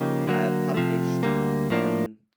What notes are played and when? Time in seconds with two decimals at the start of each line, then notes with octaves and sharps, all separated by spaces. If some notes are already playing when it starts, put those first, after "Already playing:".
Already playing: C#3 F3 A#3 D#4 G4
0.27 D3 F#3 A#3
0.74 C3 F3 A3
1.23 D2 D3 G3 A#3
1.70 A2 F3 A#3 D4